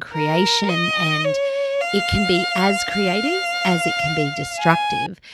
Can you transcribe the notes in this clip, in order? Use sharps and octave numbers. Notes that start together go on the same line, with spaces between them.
A#4
D#5
C#5
F5
F5
G#5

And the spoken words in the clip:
creation and it can be as creative as it can be destructive.